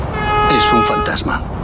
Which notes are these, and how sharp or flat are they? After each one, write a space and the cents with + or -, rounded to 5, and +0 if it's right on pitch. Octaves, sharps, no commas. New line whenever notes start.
G#4 +20